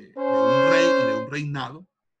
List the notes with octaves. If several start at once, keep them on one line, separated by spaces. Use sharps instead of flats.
C#4 C5